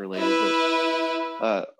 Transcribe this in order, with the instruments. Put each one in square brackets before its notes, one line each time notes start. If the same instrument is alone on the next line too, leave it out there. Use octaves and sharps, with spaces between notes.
[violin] E4 B4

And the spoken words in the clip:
related, but uh,